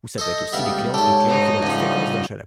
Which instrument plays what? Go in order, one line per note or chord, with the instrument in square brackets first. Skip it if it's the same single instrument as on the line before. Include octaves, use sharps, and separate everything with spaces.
[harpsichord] A4 C5 D#5
[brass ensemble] C#2 G3 A3 [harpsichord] B3 E5 F5
[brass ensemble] G#2 C#5 [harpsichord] G4 C5 [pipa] A4
[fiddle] D#4 D#5
[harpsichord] D2 F3 [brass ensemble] C#3 G3